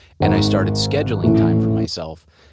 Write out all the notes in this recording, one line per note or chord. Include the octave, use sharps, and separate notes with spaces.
G#1 G#2 D#3
A1 A2 E3 A3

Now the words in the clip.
and I started scheduling time for myself